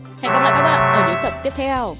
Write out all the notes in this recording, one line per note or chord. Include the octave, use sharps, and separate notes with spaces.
C3 F#3 A3 E5